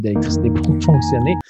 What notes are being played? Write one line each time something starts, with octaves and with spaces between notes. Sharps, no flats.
F2 D#3 A#3 D#4
A#5
G#5